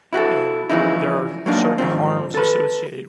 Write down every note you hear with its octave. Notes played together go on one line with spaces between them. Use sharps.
E4 F#4 G4 A4
E2 C#3 E3 F3 D#4 E4
F#3 A#3 D4 D#4
G#2 D#3 F3 C4
A4 B4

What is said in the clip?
and there are certain harms associated